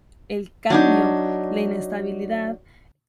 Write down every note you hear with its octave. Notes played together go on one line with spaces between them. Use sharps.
F#3 D4 D#4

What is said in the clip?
el cambio, la inestabilidad